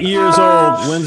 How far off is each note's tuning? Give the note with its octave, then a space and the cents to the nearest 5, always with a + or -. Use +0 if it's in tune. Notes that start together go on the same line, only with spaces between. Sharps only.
E4 +0